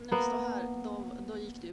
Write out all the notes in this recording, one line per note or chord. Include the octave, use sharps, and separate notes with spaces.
A#3 B3